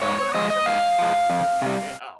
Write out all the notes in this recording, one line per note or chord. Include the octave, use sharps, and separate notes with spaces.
G#2 C#5
C#5
F3 G#3 D#5
D#5
G#2 F5
F3 G#3
F2
C3 G3